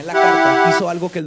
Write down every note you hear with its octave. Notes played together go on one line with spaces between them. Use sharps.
E4 G4 F#5